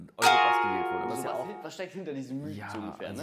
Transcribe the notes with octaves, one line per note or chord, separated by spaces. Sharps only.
F4 F#4 G#4 A#4